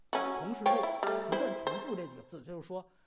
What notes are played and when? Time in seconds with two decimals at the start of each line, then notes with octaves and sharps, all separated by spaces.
0.13 F#3 C#4 F#4
0.66 F3 C#5 G5
0.83 E4
1.03 G3 A3
1.32 E4 C5
1.67 C5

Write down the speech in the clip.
同时就不断重复这几个字，就是说